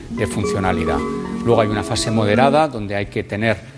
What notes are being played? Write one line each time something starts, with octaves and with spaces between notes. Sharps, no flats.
A#3
F#4
F#3
G#4
A#3
A#3 A#4
C#4 G#4
F#4
F#3
E4
A#3
C#4 G#4
E4
G#4
E4
A#4
A#3
A#3 B4